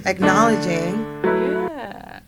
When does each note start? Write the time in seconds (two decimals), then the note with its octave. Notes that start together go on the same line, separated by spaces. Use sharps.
0.22 D3 A3 D4
1.24 F#3 A3 E4 B4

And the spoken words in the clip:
is. acknowledging Yeah.